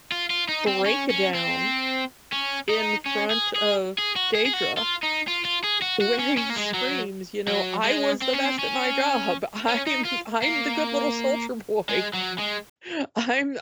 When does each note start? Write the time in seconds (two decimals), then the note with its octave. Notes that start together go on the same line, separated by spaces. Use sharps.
0.12 F4
0.30 F4
0.49 D#4
0.67 C4
0.86 C#4
1.10 C#4
1.35 C4
2.33 C#4
2.69 D#4
3.06 C#4
3.31 G#4
3.55 G#4
3.98 G#4
4.16 F#4
4.35 G#4
4.46 G#4
4.53 F#4
4.78 F4
5.03 D#4
5.28 F4
5.45 F4
5.64 G#4
5.82 F#4
6.01 F#4
6.19 C#4
6.37 C#4
6.50 A#3
6.56 G#3
6.74 F#3
7.48 F#3
7.85 G#3
8.22 C4
8.33 C#4
8.45 C4
8.58 C#4
9.68 C#4
9.87 D#4
10.05 F4
10.42 A#3
11.89 G#3
12.13 F#3
12.38 G#3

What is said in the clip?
breakdown in front of Dedra where he screams, you know, I was the best at my job. I'm I'm the good little soldier boy. I'm